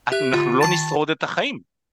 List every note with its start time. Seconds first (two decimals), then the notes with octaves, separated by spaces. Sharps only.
0.12 G4 E5 F#6
0.33 D3 F4
0.61 D#3 A5 A6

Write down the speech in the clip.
אנחנו לא נשרוד את החיים.